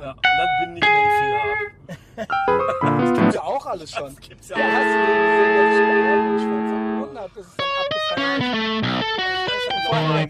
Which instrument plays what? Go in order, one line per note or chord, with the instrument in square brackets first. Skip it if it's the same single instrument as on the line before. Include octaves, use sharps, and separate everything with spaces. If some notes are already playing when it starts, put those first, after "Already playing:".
[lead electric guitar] F#5
G#4
[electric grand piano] G5 E6 F6
F2 G#4 B4 B5
C5 C#6 D#6
A#2 D3 B5
B3 F4
A2 F3 F#3 A3 B3 D4
[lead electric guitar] A3 E4 [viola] G#4 [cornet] A5
[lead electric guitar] C#5
D#5
C#4
B3
A3
B1
A4
F#4
B4
G5
D#3